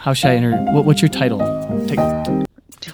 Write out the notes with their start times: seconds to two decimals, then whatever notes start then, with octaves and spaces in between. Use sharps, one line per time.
0.23 A#1 F5
0.52 G#2 G3 C4 F5
0.67 F5
0.82 G2
1.10 G3 C4
1.39 G#1 D#5
1.69 G#2 G3 A#3
1.97 D#2 D#5 G5
2.26 D#3 G3 C4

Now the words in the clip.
how should I enter? What, what's your title? Take, Do